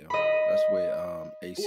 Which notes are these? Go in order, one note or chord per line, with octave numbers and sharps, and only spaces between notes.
D#5 B5